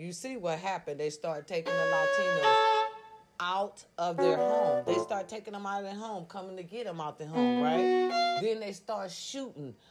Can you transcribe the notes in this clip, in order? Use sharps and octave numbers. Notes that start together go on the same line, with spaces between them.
C#5
A4
C#4 F#4
B3 D5
A2 F4
B3
F#4
F5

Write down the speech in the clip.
You see what happened. They start taking the Latinos out of their home. They start taking them out of their home, coming to get them out their home, right? Then they start shooting.